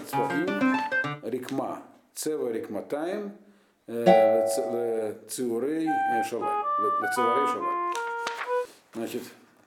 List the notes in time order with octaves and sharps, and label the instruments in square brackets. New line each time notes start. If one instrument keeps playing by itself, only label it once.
[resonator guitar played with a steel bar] C#3
F3
D4
C4
A5
C5
D3
[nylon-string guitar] C#5 E5 F#5 G5
[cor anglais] G5
G#4
D5
F#5
B3
F4
A#4
B4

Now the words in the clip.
Цваим Рикма. Цева Рикматаем Леце- Лециурей э, Шалаль. Ле- Лецеварей Шалаль. Значит,